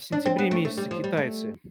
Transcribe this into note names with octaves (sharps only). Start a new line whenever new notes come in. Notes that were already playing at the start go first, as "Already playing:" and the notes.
D4
C4
B3
A3
A3
G3
F3
G3
A3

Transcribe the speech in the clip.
сентябре месяце китайцы